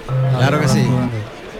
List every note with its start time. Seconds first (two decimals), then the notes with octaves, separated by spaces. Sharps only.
0.09 C3
0.24 F3
0.39 F3
0.54 F3
0.70 G#3
0.85 B3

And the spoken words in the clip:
Nada, Claro que sí. grande.